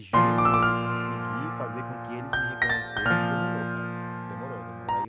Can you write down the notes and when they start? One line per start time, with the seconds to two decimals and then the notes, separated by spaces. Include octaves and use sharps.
0.13 A#2 F3 C6
0.38 D6
0.45 E6
0.54 D6
0.62 F6
2.33 G6
2.62 A#6
2.69 A6
2.97 G6
3.05 A#2 F3 F6
4.89 A#5